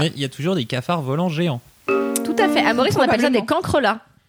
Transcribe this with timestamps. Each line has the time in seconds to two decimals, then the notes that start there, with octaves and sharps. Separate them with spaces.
1.88 A#3 C#4 G4
2.40 D4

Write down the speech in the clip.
Mais il y a toujours des cafards volants géants. Tout à fait. À Maurice, on appelle ça des cancrelats.